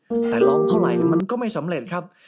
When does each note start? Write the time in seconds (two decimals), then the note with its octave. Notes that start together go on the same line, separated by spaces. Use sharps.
0.10 A#3
0.41 G4
0.70 F3
1.00 E4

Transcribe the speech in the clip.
แต่ลองเท่าไหร่มันก็ไม่สำเร็จครับ